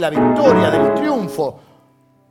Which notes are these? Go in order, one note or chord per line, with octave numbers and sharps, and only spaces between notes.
B2 A3 D#4 G#4
A2 F#3 A3 D#4 F#4
G#3 C#4 E4 G#4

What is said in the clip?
la victoria, del triunfo.